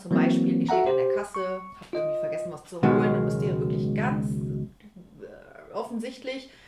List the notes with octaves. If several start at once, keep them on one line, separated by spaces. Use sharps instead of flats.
E3 F#3 A#3 C4
F#4 A4 E5 F#5 A#5
G4 C5
C#6
F4 D#5
C#2 B2 D#3 F#3 G#3